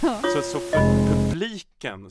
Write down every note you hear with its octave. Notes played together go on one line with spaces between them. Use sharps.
F4 C#5 D#6
F1 G#3 D#5 B5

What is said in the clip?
Ja. Så, så för publiken